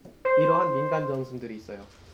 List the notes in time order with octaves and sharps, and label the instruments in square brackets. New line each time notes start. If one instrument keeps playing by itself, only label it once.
[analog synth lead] C5